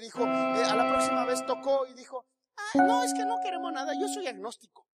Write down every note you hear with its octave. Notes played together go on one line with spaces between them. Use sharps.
C4 E5
C#4 F#5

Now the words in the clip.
dijo, eh, a la próxima vez tocó y dijo, ah, no, es que no queremos nada, yo soy agnóstico.